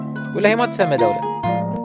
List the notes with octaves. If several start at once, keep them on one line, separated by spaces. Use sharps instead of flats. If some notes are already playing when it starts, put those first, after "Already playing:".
Already playing: D3 A3 C4
B4
E4
F4
F4
G#4
A2 F3 G#3 F4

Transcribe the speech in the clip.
ولا هي ما تسمى دولة.